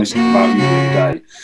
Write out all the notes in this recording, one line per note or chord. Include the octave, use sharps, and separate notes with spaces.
A#3 F#4
C#3 F#4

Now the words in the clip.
missus about you the other day